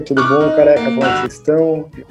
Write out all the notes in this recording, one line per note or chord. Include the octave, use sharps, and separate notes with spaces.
C#6 D6 F6 F#6
D#4
A#3
G1 F#4 E6 F#6 F7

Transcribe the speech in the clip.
Tudo bom, careca? Como é que vocês estão?